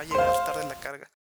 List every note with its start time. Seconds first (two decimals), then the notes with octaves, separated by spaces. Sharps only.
0.11 C6
0.15 C5
0.18 F5